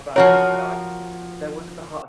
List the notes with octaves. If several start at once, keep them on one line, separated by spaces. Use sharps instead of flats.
F3 F#4 A#4 C#5